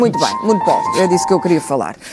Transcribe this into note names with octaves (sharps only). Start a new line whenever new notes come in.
A#5
C6
A#5
A5
A#5
C6
A#5
A5
G5
A#5
A5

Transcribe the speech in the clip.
Muito bem, monopólio. É disso que eu queria falar.